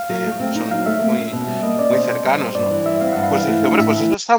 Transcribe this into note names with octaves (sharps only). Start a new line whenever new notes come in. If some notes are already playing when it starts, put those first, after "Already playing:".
Already playing: F5
F#3
A3
C4
D#4
F#3 F5
A3 E5
A#3
C#4
B2
G3
A#3 D#5
C#4 D5
B2 C5
G3
G3
C4
G2 D5
E3
G3 E5
C4 F5
G2 F#5
F5
E3
A3
D4
A2 E5
E3